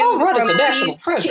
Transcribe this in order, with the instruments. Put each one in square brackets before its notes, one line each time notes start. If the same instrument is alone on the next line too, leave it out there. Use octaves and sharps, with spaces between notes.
[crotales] D#6 G#6 C7 F#7